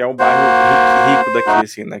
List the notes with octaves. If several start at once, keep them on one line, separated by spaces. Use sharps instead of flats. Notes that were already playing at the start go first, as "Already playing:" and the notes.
A#3 F#4 C5
A3 D#4 F#4